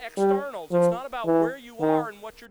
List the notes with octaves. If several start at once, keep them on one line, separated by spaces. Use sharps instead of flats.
G3
F3
E3
D#3